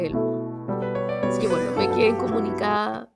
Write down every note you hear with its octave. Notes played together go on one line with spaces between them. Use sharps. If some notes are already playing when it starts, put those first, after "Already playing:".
Already playing: B2 A3 E4
B2 A3 E4 A4 E5
B2 G3 B3 F#4 A4
B4
C#5
D5
B2 G3 B3 F#4 C#5
B4
G2 F#3 B3 A4
A4
G4
F#4
G2 F#3 B3 E4
E4